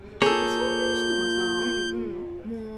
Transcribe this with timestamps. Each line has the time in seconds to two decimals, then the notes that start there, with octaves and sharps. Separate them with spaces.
0.22 A#3 F4 G#4 A4 C#5 G6